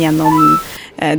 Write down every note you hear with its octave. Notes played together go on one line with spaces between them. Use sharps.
A5
B5
E6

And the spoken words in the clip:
gjennom eh,